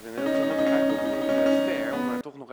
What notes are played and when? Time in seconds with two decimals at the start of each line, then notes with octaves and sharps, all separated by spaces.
0.18 C#4
0.26 D#4
0.35 C#4
0.43 D#4
0.50 C#4
0.59 D#4
0.66 C#4
0.73 D#4
0.82 C#4
0.89 D#4
0.98 C#4
1.05 D#4
1.13 C#4
1.22 D#4
1.29 C#4
1.38 D#4
1.46 C#4
1.93 B3